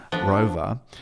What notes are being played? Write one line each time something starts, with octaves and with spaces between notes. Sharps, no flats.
F3 B3 D4